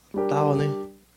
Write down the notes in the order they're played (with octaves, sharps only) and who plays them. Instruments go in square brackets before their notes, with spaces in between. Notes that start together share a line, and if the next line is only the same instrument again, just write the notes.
[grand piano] G3 D4 G4 A#4